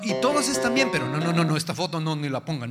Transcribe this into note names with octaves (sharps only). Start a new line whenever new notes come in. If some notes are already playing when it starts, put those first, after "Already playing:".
Already playing: D#5
C3 C6
F#3
C3
F#3
D#4
A#3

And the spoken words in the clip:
Y todos están bien, pero no, no, no, no, esta foto no, ni la pongan.